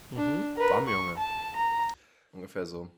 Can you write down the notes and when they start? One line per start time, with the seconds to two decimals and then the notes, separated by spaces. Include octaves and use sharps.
0.17 D4
0.56 A#4 B4
0.88 C#6
1.17 A5
1.56 A#5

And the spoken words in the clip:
Mhm. Bam, Junge. Ungefähr so.